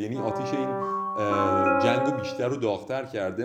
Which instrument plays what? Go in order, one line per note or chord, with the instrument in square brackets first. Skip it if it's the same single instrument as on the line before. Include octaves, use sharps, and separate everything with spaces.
[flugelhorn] G3
[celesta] C#6
[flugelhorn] C#4 [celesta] E4 C6 E6
[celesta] C5 F6 D#7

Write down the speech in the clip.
یعنی آتیش این جنگ رو بیشتر و داغتر کرده.